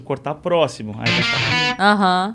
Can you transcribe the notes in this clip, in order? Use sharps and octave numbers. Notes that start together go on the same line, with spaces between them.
F3 D4
A#3
A2 C3
B3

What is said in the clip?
Cortar próximo. Aí vai ficar com Aham.